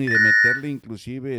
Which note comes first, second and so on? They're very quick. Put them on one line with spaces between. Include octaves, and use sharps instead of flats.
A6 A#6 F#6